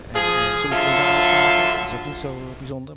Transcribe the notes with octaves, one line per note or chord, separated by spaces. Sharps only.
F3 G#4
D3 F#3 F4 A4 E5